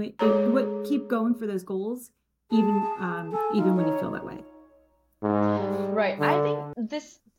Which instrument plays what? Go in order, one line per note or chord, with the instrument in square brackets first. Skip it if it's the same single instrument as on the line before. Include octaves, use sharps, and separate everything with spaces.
[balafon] G#3 G#4 A4 C#5 A#5
[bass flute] G#4 [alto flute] A5
[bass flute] G#4
[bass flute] A4 [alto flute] G#5
[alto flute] D#4 [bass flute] F4
[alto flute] D#4 [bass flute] C#5
[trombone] G#2
G3
D3